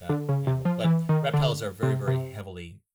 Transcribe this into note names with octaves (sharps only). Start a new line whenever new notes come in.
D3
C#3
C3
F3
E3
D#3
D3
C3
C3